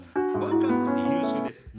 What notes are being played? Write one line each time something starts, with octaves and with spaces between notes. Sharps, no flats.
D4 F#4
G#2
E4 F#4
B3
C#4 F#4
C#4
A3